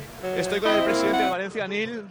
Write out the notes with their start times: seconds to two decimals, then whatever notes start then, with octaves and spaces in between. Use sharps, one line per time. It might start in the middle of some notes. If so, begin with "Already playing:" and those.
0.24 F#3
0.65 C4 E4 D#5
0.87 A#3
1.13 F#5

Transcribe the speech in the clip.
Estoy con el presidente del Valencia, Nil.